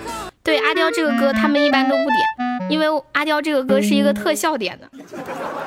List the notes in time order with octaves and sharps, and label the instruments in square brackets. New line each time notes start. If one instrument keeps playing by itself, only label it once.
[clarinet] A4
F#4
A#4
A#3
A3
D5
C4
E5
A5
B3
F#3
[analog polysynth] G#3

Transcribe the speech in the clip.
对阿刁这个歌，他们一般都不点，因为阿刁这个歌是一个特效点的，